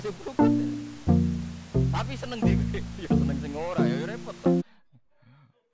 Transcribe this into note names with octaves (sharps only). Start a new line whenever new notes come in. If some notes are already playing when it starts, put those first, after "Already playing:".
Already playing: C3
A#2 A#3 D4
F2 D3 F3 A#3
C2 C3 F3
C2 A#2 F3 A#3
D2 D3 F3 A#3
D3 F3 A#3 F4
F3 C4 F4